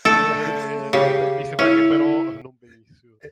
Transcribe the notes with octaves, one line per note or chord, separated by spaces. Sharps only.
A3 A4
C#3 G4
C#4 E4